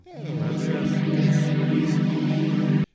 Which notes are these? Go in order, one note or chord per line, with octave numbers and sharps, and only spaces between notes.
D3 E3 G3 B3 D#4